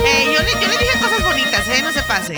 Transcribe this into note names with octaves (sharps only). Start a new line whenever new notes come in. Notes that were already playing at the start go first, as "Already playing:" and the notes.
Already playing: A#4
D#5